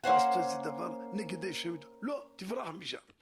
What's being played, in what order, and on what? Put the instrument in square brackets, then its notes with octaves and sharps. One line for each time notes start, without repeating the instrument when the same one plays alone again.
[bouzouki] A#3 C#4 C5 F#5